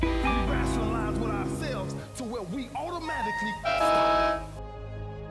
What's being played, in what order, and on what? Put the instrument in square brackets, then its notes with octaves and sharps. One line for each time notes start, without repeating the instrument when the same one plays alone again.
[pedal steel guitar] E4 [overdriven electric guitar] G4 B4
[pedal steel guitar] C4 G#5 D6
[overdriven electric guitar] C#2 G#2 [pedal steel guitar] C4 E4 F#4
[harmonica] A#5
A#5
E5 F5 G5
D#4 E4 G#5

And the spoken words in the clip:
And we rationalize with ourselves to where we automatically stop.